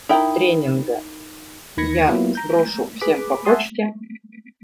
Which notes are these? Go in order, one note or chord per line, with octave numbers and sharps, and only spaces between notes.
D#4 E4 A#4 E5 G5 A#5
D#2 D#3 B5 G#6 A#6 C#7
F#3 A#3 B3 E4 F4
A#5 G6
G#4 B4 B5 D6
E5 F#5 G#5 A5 C6 D#6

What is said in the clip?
тренинга я сброшу всем по почте.